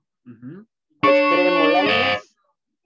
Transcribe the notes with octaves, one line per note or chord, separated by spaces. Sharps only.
D4 C#5 C#6
C5 D#5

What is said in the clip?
De extremo Laines